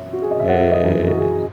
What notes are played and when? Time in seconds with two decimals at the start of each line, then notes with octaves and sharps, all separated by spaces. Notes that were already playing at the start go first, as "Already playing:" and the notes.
Already playing: F#2 E3 C#5 E5
0.13 F#4
0.22 G#4
0.31 D#5
0.40 E5
0.49 F#5
0.60 E5
0.72 D#5
0.84 F#2 E3
1.08 F#4
1.18 G#4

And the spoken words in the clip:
é,